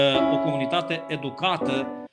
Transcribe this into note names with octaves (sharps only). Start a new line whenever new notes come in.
C#4 E4
B3 D4